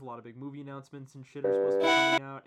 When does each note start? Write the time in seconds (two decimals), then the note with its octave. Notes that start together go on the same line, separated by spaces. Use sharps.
1.44 G2
1.82 E4 F#5